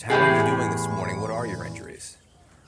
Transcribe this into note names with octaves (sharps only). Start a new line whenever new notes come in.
E2 A2 G4 G#4